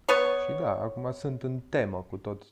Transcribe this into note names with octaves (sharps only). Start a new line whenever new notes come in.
B3 C#5